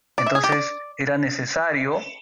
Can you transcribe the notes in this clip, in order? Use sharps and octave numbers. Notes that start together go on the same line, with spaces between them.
D5
E5
G#4
G4
D5